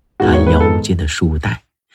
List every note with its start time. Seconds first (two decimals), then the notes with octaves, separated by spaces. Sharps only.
0.20 G#2 D#3 G#3 B3 F#4
0.33 C#5
0.47 B4
0.60 A4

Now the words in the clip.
他腰间的束带，